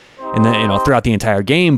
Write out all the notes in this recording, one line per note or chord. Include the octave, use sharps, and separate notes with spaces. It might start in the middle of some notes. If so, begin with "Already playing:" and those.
C4 D#4 G4 C5